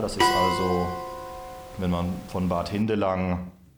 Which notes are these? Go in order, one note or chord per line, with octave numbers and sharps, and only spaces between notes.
F4 F#4 C5 B5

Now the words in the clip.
Das ist also, wenn man von Bad Hindelang